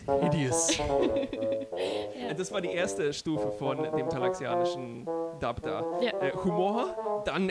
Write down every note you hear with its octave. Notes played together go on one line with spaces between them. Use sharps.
C#3
D3
E3
D3
C#3
B2
A2
A2
F2
F#2
G2
G#2
G2
F2
F#2
G2
G#2
D3
D#3
D#3
E3
F#3
F3
E3
D#3
E3
F3
G3
F#3
F#3
G#3
G#3
A3
A3
G#3